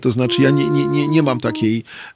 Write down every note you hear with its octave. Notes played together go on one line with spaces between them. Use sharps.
F4
E4
D#4
D#4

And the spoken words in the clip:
To znaczy, ja nie, nie, nie, nie mam takiej,